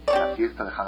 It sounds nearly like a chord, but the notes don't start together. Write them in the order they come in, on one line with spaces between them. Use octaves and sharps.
D5 C#5 C4 G4